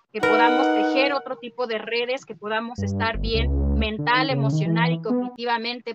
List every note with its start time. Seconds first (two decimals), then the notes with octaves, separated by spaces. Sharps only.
0.23 D#4 A#4 B4 F#5
2.78 G2
3.14 G1
3.34 C#2
3.99 D3
4.16 D#3
4.30 C#3
4.52 D#3
4.66 E3
5.10 B3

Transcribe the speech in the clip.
que podamos tejer otro tipo de redes, que podamos estar bien mental, emocional y cognitivamente